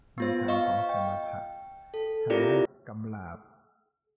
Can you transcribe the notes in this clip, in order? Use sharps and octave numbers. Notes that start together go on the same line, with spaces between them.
B3 F4 C5
D#5 F5 C#6
G5
A4
C4 E4 F4 G4 A#4 D5